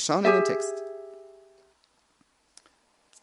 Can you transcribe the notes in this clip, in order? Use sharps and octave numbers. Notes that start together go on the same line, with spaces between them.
G4 G#4 E5